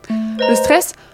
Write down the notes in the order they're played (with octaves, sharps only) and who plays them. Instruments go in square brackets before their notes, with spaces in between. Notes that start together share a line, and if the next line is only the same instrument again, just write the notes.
[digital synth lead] A3
[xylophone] B4 D#5 A#5 [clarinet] C5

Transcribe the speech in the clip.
Le stress